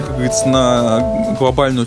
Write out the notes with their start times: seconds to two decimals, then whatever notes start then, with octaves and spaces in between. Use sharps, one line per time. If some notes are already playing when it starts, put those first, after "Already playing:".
Already playing: D3 F#3
0.13 A3
0.42 C4
0.70 A3
0.98 A3
1.26 A3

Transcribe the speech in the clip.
как говорится, на глобальную